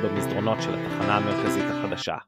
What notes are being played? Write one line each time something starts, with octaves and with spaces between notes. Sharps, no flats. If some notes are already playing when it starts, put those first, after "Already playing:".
Already playing: E3 E4 A4
C3
E3
D4
C3 C4 E4
E4
G4
C3 C4 E4
D4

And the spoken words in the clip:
במסדרונות של התחנה המרכזית החדשה,